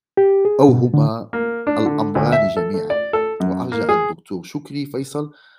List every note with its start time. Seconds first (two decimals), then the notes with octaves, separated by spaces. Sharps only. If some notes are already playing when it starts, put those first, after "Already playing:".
0.17 G4
0.45 G#4
0.69 B2
0.94 D3
1.33 A#3
1.67 D4
1.86 D3
2.15 D2
2.32 E5
2.57 A4
2.74 A3
2.90 D5
3.13 A4
3.40 F#2
3.72 A#3
3.89 G#4